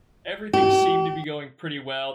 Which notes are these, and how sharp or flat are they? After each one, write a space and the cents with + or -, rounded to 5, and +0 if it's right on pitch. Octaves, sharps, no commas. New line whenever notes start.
G4 -40